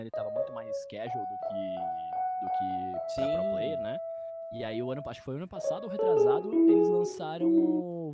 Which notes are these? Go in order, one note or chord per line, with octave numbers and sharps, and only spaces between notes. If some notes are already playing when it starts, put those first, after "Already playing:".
D#5
C#5
F#5
E5
F#5
F#5
F#5
F#5
E5
E5
D#5
C#5
A4
G#4
F#4
E4
G#4
F#4
E4
D#4